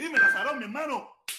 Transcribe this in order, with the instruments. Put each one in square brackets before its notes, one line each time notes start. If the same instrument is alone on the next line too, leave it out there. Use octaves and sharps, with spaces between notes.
[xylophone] G6